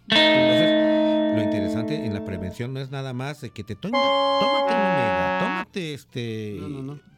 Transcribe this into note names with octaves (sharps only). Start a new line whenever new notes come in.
A3 D#4
C#4 C6
F#3